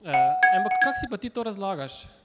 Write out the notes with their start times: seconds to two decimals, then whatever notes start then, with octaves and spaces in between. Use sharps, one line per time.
0.14 F#5
0.43 F#5 G#6
0.71 F#5
0.82 G#6